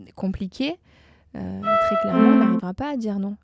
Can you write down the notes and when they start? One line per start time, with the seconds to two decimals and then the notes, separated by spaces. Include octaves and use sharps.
1.64 E5
2.11 A3 C4